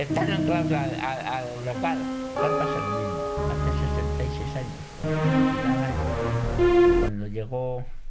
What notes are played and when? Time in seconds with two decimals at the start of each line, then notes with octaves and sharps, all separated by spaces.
0.10 F#2 B2 D#3 D#4 E4
1.74 C4
2.36 C#4 G#4 D5 D#6
3.37 D2 G#3
5.04 D#3
5.24 C4
5.89 D#2
6.07 A#2
6.43 D#1
6.59 F4
6.86 E1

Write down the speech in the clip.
están anclados al, al- al local. El local pasa lo mismo. Hace 66 años o 50 y tantos años, cuando llegó